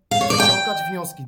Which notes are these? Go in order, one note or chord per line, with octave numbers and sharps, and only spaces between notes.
F5
C#5
D5
G5